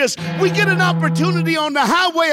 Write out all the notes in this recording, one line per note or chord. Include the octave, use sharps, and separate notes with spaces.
E3 F4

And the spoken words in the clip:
us, we get an opportunity on the highway